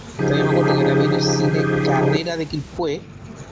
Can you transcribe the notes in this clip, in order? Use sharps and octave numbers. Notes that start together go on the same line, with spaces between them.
C#3 F3 D#4 G4 G#4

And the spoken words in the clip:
todavía me acuerdo que la vi en el cine Carrera de Quilpué.